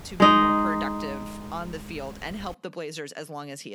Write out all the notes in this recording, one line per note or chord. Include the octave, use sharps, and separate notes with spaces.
G#3 D#4